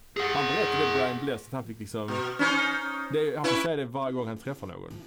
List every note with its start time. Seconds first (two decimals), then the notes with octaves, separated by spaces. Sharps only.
0.17 G#4 F#5
2.08 B2
2.39 C#4 D#4 C5
3.44 C#4 E4 B4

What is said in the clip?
Han berättade det, Brian Bless, att han fick liksom... Är, han får säga det varje gång han träffar någon.